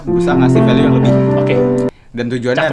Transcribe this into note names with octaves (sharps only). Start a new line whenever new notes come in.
F3
C3
A3
C3
G3
D4
B3